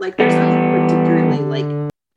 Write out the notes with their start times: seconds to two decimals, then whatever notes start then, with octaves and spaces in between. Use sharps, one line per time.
0.20 E3 G3 B3
0.75 E3
1.29 D3